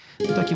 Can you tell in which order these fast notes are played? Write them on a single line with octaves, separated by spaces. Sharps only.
G#4 D5 F4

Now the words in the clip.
zatoki.